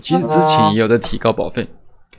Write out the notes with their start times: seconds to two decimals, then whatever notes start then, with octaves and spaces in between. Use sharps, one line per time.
0.11 C4
0.18 A#2
0.26 D#3